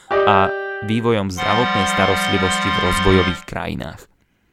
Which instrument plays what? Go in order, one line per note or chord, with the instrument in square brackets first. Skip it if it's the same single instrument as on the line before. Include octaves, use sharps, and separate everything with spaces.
[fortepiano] G4 D5 D#5 [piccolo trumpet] G5
[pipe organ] F3 G3 F#5 C6